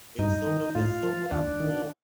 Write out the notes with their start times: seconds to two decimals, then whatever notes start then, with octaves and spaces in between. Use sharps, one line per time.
0.19 G2 D#4
0.47 D#3
0.75 A2 F4
1.03 F3
1.31 D#2 D4
1.60 D#3